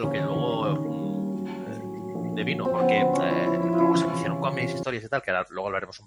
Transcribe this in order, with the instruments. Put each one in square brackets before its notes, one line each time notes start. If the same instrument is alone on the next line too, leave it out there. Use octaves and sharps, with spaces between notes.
[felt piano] D#2 [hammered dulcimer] C#4
[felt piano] D#3
D#2
D#3
D#3
A#3
G3
A#3
F#3
F#3
A2
F#3
F#3
A#1
A#3
F#3
[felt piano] F3 [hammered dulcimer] C4
[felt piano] C#3 [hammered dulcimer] B3
[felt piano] D2 [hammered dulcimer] C4
[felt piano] F3 [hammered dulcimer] C#4
[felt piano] F3 [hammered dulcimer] E4
[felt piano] C#3 [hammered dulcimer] E4
[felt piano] F3 [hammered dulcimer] E4
[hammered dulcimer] F4
[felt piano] C#3 [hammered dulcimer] E4
[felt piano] E3 [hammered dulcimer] F4
[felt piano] C3
E3
E3
C3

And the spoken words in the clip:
lo que luego mm, eh, devino, porque eh, luego se hicieron cómics, historias y tal, que ahora luego hablaremos un